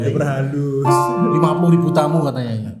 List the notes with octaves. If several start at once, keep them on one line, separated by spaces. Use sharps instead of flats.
F4 D5 A5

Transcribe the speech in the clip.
Ya, berhalus. 50 ribu tamu katanya ya.